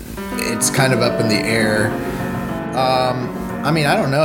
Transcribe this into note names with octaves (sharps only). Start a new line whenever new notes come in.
G3
B3
D#4
D3
F#3
A3
D4
D3
D3
F3
A#3
F2
C#3
F#3
D#2
D#2
E3
A3
C#4
G#2
D3
F#3
A#3
D#2
D3
G3
B3